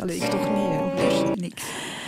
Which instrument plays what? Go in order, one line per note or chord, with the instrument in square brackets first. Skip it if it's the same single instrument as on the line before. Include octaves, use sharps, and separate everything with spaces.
[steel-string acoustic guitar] B2 G3 A#3 D4 [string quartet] C#4
[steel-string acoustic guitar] F2 C#3 E3 G3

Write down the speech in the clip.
Allee, ik toch niet, hè, hoor. Nee, niks.